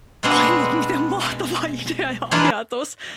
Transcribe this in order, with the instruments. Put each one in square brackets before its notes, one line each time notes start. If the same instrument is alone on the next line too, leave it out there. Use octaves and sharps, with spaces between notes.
[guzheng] B2 G#3 B3 C4 D4 F#4
E3 G#3 D4 F4 A#4 B4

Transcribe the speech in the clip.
Ai, mutta miten mahtava idea ja ajatus.